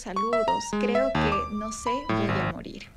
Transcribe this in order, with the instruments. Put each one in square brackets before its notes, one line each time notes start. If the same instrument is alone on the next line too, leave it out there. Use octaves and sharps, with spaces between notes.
[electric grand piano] C#6
E5
A#5
G#3
E5
D#2
D6
B5
A2
G#1